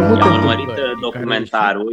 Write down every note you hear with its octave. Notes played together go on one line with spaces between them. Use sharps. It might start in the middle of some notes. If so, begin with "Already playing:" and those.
Already playing: G2 E3
A#5 D6